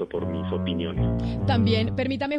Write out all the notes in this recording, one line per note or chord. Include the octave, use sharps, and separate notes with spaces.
F#2
A#1
G2